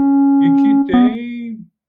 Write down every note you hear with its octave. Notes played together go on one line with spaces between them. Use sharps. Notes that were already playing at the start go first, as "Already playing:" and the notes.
Already playing: C#4
B3